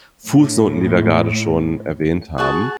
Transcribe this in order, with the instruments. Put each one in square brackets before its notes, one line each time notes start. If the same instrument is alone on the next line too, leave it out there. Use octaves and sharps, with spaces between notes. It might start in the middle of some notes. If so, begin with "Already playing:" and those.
[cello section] A2
[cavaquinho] F#4 G#4 A5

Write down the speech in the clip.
Fußnoten, die wir gerade schon erwähnt haben.